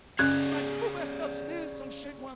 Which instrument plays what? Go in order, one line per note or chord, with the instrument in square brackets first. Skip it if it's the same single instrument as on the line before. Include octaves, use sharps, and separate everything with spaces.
[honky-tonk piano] C#3 [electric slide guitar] G#4 C#5 D5 [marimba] F#6 G#6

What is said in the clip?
Mas como estas bênçãos chegam a